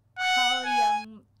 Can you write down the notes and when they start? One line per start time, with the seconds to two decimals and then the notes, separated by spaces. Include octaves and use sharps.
0.19 F#5
0.65 G#5